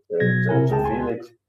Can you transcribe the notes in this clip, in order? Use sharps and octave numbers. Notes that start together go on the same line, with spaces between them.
B2 F#3 G#6 A#6
C3 E4 A#4 G#5
C#2 G#4 G5 A5
D2 G#5 C6